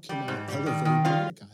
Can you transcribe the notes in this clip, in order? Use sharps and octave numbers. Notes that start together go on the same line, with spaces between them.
G3
G#2
G3
D#3
D#3
G3 F4 F5